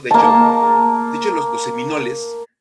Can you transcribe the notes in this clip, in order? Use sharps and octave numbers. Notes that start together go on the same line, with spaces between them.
A#3 A5